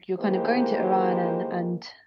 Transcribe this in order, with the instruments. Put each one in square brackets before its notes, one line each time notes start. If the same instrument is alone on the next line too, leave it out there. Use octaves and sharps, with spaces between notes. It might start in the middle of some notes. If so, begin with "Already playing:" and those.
[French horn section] D#3 E3 G#3 A#3 G4 C5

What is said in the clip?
you're kind of going to Iran and and